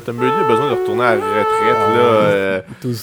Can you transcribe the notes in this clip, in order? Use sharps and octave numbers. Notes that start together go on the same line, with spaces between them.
A4
F#4
A4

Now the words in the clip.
Tom Brady a besoin de retourner à la retraite. Ah, là. Euh,